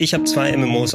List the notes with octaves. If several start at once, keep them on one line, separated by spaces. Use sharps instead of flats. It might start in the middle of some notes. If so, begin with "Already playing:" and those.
A#3 D#4
C3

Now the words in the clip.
ich habe zwei MMOs